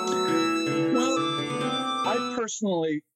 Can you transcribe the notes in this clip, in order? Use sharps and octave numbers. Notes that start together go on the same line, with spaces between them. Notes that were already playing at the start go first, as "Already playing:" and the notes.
Already playing: F#3 A3 B3 E6
E3
D3
E3
E6
D3 D6
D3
B3
C4
B3 E6